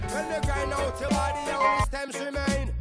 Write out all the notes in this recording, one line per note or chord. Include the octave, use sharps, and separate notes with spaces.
F#4 A4 C#5 F#5
G4 C5 E5
D5 F5 A5
A#4 D#5 G#5 C6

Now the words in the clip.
When you grind out your body, only stems remain.